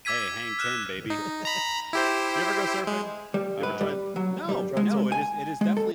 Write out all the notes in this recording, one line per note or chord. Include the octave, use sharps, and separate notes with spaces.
D6 E6 G#6 B6 D#7
F6 F#6 E7
D#4
A#5 B5
E4 G4 C5
G#3
G3
B4
G3
F#3
G3
G#3
G#5
G#3
A4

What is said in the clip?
hey, hang ten, baby. you ever go surfing? You ever Uh, tried? No, tried no. It surfing? is. It is definitely